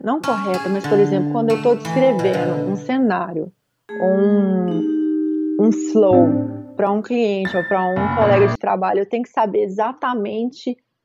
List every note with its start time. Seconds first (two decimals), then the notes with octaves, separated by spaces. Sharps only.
0.23 C#4
0.54 G#4
0.84 D3
1.50 A3
1.85 E3
2.19 B2
2.33 D3
3.89 A3 G#4
4.68 D#4 G4
6.11 A2 C4 D4
7.45 A6
7.96 F#1
8.21 A#1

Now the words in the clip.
Não correta, mas, por exemplo, quando eu estou descrevendo um cenário, um, um flow para um cliente ou para um colega de trabalho, eu tenho que saber exatamente